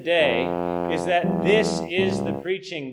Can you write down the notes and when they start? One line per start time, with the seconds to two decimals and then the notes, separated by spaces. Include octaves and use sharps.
0.20 F2
1.24 E2 F3 G3
1.98 C#2 A2 G3